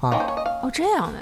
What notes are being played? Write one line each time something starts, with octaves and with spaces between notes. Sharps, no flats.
D#3 A#3 C#4 A#4
C5
C#5
D#5
F5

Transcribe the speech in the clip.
啊，哦这样的。